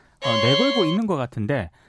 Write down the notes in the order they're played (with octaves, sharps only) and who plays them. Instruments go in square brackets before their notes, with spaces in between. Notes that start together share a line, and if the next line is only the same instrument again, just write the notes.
[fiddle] C#5 C6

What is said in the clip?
어, 내걸고 있는 것 같은데